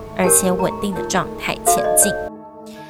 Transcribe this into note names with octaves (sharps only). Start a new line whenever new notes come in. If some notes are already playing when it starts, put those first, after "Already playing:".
D4 G4 A#4 C#5 A5
A#5
F4 A#4 C#5
F#4 A4 C5 F5
D5
D#5
C#5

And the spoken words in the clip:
而且稳定的状态前进。